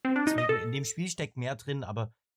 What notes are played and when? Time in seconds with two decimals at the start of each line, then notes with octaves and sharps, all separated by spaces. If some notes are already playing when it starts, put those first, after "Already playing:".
0.05 C4
0.16 D4
0.27 D#4
0.38 D#5
0.49 A4